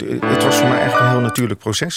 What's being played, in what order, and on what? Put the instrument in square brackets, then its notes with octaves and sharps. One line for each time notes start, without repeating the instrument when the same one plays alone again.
[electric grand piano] A2 [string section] D4 B4 F#5
[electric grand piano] D#5 D6 F#6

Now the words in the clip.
het was voor mij eigenlijk een heel natuurlijk proces.